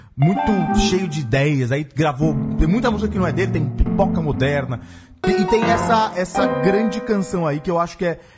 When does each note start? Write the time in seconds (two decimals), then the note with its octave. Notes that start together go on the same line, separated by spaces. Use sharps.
0.22 F5
0.35 C#4 D5 G5 A5
0.49 G#3 B3
0.68 A2 G#3 G4
2.22 D3 A3 C4
2.91 D#2 G#3
3.15 A#2 F#3
3.86 G1 F3 A3 B3
4.32 F2 B3 C4
5.24 F#4
5.48 A#5
5.62 G1
5.75 F1
6.35 B3 C4 D#5 G5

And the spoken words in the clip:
muito cheio de ideias, aí gravou, tem muita música que não é dele, tem pipoca moderna, e tem essa, essa grande canção aí que eu acho que é,